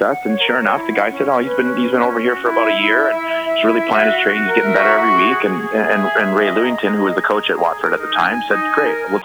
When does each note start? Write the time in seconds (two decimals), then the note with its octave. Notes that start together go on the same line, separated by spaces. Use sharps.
0.08 F#5
0.24 C#5
0.40 A#4
0.58 C#5
0.75 E4
0.91 F#5
1.08 C#4
1.26 C#4
1.42 B4
1.59 C#4
1.75 B4
1.92 C#4
2.08 C#4
2.26 F#4
2.43 E4
2.60 E5
2.76 E4
2.93 E5
3.10 E4
3.27 E5
3.43 E5
3.60 E4
3.77 E5
3.94 F#4
4.10 F#4
4.27 F#4
4.44 A#4
4.61 E5
4.78 F#4
4.94 F#4
5.11 G#4
5.29 G#4
5.45 G#4
5.62 G#4
5.79 G#4
5.95 E5
6.12 E5
6.29 G#4
6.46 D#5
6.62 A#5
6.79 G#4
6.96 D#5
7.12 G#4
7.29 A#5
7.46 G#4
7.63 G#4
7.80 A#4
7.97 D#4
8.13 G#5
8.30 G#5
8.47 D#4
8.64 G#5
8.81 A#4
8.98 G#5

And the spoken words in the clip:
us? And sure enough, the guy said, "Oh, he's been he's been over here for about a year, and he's really playing his trade. He's getting better every week." And and and Ray Lewington, who was the coach at Watford at the time, said, "Great, we'll